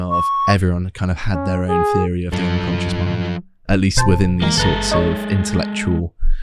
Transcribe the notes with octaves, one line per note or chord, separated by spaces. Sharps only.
C#6
C#4
G#4
F#2 F3 A4
B2 C5 A5
E3 G#3 A#3 A#4
G1 G#3 A4 B4 A#5
D#4 C#5